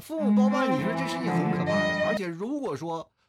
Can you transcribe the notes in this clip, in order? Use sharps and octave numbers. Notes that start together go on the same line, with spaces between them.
G#3
C4
E3
D3 F3
G3 D#5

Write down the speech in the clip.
父母包办，你说这事情很可怕的。而且如果说